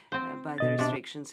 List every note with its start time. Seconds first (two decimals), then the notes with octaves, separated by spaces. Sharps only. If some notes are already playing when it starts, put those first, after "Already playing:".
0.12 C4 C5
0.58 B2 D#5 A6
0.79 C3 D4